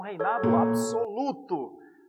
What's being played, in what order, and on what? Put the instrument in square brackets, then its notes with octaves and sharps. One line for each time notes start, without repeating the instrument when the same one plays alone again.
[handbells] A4 C#5
[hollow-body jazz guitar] A#2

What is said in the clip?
reinado absoluto